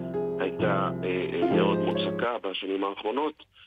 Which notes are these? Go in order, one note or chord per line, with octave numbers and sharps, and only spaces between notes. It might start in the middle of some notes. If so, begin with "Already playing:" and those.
Already playing: C2 C3 F3
G#4
C2 C3 F3
F4
G#2 F3 G#3 G4
C5
C#5